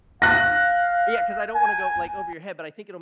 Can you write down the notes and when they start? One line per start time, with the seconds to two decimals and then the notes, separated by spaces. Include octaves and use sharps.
0.22 F5 F#6 A#6
1.55 G#5